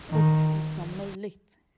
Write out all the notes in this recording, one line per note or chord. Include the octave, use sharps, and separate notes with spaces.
D#3